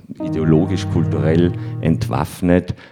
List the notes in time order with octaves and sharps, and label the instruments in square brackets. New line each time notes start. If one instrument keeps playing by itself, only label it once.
[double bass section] G2 D#3 [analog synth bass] D#4
[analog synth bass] A#2